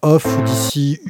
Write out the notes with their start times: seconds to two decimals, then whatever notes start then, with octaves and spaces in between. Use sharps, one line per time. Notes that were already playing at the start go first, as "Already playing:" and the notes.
0.24 A2 A3 C4
0.44 A2